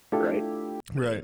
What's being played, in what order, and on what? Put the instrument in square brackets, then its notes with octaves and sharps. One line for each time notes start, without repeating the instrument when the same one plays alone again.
[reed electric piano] A3 D4 F4 A4 [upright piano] E4 G4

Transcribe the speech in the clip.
right? Right.